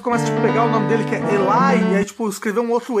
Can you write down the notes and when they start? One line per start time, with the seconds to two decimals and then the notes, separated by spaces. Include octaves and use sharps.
0.13 D3 A#3
0.25 A3
0.37 A#3
0.48 B3
1.21 E3 A#3
1.30 B3
1.40 C4
1.48 B3
1.57 F#3 A#3
1.69 A3
1.81 A3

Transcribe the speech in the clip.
começam, tipo, pegar o nome dele, que é Eli, e aí, tipo, escrever um outro